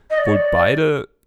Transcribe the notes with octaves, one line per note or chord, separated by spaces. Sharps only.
D#5
D5
C#5
D5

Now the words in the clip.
wohl beide